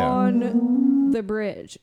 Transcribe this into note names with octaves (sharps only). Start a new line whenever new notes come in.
G3
A#3
B3
C#4